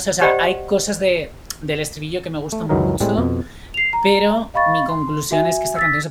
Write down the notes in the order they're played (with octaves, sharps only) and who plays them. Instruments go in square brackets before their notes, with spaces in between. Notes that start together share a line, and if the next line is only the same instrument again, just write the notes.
[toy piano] G4 C5 D5 D#5 F#5 G5
[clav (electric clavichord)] A3
C#2 F#2 E3 F#3 D#4 A#4
A2 G3 G#3 C4
F2 B2
[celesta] C7 F7
A#5
D#5 F5 B5 C#6 A6
C6
F#4 E5 G#5
E6 A6 B6